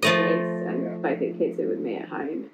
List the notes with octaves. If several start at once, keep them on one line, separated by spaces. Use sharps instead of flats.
F3 A3 D#5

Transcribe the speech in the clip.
the kids, and yeah. both of the kids are with me at home.